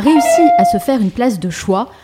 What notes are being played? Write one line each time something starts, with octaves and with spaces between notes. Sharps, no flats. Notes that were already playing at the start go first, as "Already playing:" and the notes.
A#5
F5
E5
F5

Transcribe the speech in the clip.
réussi à se faire une place de choix